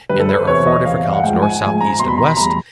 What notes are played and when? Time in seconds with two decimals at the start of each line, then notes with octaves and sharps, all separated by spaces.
0.09 G2 D3 G3 B4
0.20 A4
0.29 B4
0.38 C5
0.47 E2 C3 E3 C#5
0.66 D#5
0.85 E2 C3 E3 F5
1.13 F#5
1.23 G#2 F3 G5
1.42 G#5
1.61 G#2 F3 G#5
1.81 A#5
1.99 E2 B2 G3 C6
2.08 B5
2.18 A#5
2.27 B5
2.37 E2 B2 G3 A#5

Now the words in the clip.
And there are four different columns north, south, east, and west.